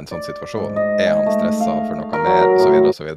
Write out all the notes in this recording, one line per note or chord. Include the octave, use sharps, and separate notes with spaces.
D5
G#2
D#5
G#5
A3
F5
A#4
F#3
A#4
A2